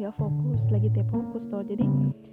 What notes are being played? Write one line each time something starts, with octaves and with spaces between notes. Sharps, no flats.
D3
A2
A#3
C#3 G3 A#3 B3